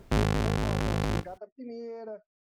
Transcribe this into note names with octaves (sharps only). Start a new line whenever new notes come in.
G#1